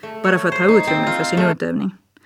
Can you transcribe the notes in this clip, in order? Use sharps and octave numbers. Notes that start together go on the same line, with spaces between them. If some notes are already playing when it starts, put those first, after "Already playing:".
A3
C#5
C5
D#4
C4
F4
A3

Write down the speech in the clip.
bara för att ha utrymmen för sin utövning.